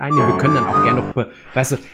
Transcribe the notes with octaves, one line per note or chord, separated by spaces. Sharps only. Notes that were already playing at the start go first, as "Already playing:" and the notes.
D6
G#1 F#2 C#3 F#3 A3 C#6
D6
G1 G2 D3 G3 D#6